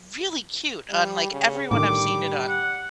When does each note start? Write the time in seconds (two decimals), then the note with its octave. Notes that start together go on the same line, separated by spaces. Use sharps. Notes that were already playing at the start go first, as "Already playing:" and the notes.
0.90 G3
1.32 C#3
1.71 A2 D3 D#3 G3 D6
2.49 F#5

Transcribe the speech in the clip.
really cute on like everyone I've seen it on.